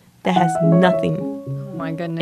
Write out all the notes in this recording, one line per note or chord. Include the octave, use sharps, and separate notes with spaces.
G#5
E3 F#5
E5
G#3 C#4
C#5
E5
E3 C#5
G#3 C#4
C#3
E3 C#4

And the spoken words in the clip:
that has nothing. Oh my goodness.